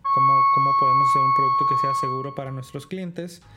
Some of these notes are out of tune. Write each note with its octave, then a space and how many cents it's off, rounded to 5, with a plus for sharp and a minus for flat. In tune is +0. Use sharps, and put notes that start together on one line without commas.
C#6 -10